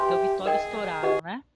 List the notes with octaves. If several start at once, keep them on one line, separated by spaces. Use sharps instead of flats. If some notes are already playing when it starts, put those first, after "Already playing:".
Already playing: G4 B4 E5 G#5 C6
G#4 A#4 D#5 G5
G4 B4 D#5 F#5